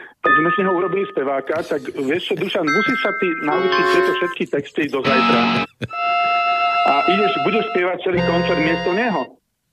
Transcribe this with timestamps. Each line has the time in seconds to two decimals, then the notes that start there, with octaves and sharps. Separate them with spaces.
0.24 D#6 A6
2.67 E6 G6 C7
3.50 C#3 F#4
3.72 C6 G6 A6
5.05 F#2 A#3 G#4 E6
5.92 F5 E6
8.14 C2 F3 G#4 B4 C5 F5 A#5